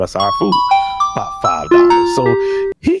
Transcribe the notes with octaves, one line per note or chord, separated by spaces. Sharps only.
C#6
B5
G5
D6
E6
F4
A#5
G4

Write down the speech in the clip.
us our food about $5. So he